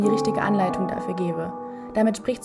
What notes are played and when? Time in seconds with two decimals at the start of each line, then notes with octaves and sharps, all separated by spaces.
0.02 D3 C4 A4 C#5 G#5 C#6
0.68 B3 D#5 E5 F#5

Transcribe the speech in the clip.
die richtige Anleitung dafür gebe. Damit spricht